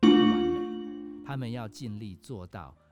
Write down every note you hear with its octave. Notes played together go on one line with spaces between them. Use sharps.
A3 D4 F4 C#6 F#7